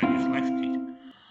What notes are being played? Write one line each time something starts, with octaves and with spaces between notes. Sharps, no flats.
C4 E4 F5